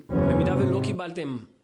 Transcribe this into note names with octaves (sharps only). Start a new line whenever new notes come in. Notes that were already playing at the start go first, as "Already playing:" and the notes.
F#1 E2 C#4
G#2 C3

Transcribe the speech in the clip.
במידה ולא קיבלתם